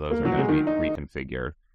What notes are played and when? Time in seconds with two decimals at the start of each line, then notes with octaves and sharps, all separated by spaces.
0.11 A#3
0.25 F#3
0.38 G#3
0.49 D#3
0.67 D#4